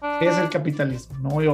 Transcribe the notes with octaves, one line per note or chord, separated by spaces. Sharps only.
D4
D4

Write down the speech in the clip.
¿Qué es el capitalismo, no?